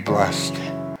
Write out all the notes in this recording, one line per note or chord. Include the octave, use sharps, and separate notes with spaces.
F#2 C#3 E3 C#4
E4